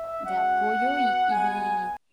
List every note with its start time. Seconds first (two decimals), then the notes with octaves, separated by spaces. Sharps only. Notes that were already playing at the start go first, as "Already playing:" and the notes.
Already playing: E5
0.26 G#3 C#4 F#4 F#5
0.78 B3 F#4
1.30 G#3 B3 F#4 G#5